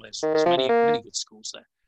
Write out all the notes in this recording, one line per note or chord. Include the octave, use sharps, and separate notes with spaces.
D#3
D#3
F3
C3
A#3